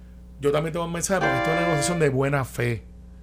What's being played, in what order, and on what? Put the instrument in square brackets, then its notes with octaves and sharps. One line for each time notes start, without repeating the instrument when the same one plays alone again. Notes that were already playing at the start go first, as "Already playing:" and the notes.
[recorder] E4 [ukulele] G4 C5 [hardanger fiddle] D5 [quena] F5